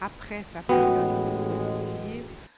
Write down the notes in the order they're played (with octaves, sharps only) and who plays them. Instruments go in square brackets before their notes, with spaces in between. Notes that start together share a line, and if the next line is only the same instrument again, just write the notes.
[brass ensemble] A1 G#3 [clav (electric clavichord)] B3 [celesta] F#4 G5